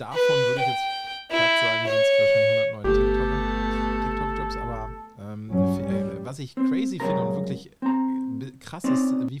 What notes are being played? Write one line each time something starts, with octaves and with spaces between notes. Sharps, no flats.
B4
G5
E4
C#5
G1 A3 B3 G4 A4
G2 F#3 C#4
G3
C4
C2 F#2 C#3 G#3 A#4 A#5
C4 A#5
C4 C#4 D#4 D5